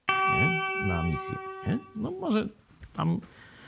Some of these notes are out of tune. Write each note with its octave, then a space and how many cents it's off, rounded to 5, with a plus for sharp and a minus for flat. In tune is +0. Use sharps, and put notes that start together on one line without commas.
G4 -40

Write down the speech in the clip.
nie? na misję. Nie? No może tam...